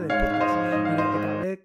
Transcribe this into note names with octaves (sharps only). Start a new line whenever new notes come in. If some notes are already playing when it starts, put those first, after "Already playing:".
Already playing: G#2
G#3 C#5 F5
G#2 F5
C5 D#5
F3
G#2 D#5
F5
G#1
C5 D#5
G#3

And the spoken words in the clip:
del podcast, en el que te hablé